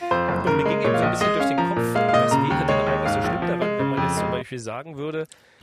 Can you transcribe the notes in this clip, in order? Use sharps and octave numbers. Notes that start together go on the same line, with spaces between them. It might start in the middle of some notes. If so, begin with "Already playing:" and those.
Already playing: F4
F2 C5
F#1
C#3 A#4
G#3
A#2 C#5
F5
A#1 D#5
G#3 D#5
C#4 F5
F3 A#5
A#2
G#3 F5
F5
A#2 D#5
C#3 A#5
D#2
G#3 C#5
D#2
G#2 F5
A#1
F3
G#3
C#3
F2
G#3